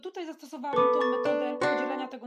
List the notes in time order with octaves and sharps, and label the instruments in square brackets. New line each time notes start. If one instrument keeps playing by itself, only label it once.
[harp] B3 A4 [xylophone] B4 D6
[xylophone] C#6 A6
[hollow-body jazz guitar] D4
[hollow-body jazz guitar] D4 F#4 [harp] C5